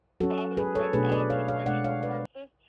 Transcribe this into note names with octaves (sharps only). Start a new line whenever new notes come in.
F#3 C#4 F#4 A4
G#4 B4
A4 C#5
B2 A3 D4 G#4 B4
B4 D5
C#5 F5
C#5 F5
B2 G#3 D4 D5 F#5
C#5 F5
B4 D5